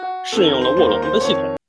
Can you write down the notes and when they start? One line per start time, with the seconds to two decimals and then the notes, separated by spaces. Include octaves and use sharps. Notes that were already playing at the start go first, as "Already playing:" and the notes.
Already playing: F#4
0.32 F2 D#3 A4
0.47 A#4
0.62 C5
0.77 D#2 D#3 C5
0.89 A#4
1.02 C5
1.20 F2 D#3 C#5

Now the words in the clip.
适应了卧龙的系统，